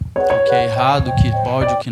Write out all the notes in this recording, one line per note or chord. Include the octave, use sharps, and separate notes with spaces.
G#4 B4 C#5 D5 F#5
C#5
G#4 B4 D5 F#5
C5 D#5 G5
C5 D#5 G5
C5 D#5 G5
C5 D5 D#5 G5